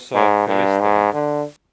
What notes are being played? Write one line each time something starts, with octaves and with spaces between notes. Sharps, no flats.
G#2
G2
G#2
D3